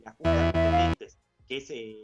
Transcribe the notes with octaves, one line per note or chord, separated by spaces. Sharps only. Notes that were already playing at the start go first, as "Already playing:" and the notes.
E2 E5
D5
E5
E2 E5
F5